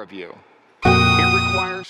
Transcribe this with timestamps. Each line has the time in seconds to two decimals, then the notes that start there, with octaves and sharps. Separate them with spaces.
0.85 F2 A#2 F#4 G5 D#6